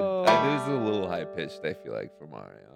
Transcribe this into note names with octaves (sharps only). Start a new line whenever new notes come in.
G3 A3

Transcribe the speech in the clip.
I, Oh. it was a little high pitched. I feel like for Mario.